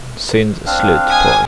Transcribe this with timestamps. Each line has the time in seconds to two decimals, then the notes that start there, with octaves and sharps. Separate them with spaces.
0.66 C4 D4 F5
1.08 G#5 D#6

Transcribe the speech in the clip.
Synd slut på